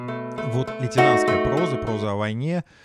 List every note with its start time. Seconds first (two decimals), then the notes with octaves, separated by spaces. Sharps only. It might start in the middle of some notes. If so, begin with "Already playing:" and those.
Already playing: B2
0.08 A3
0.38 A3
0.67 A3
0.97 A3 D#4 F#4
1.28 A3
1.57 A3
1.87 A3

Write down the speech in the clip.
вот лейтенантская проза, проза о войне,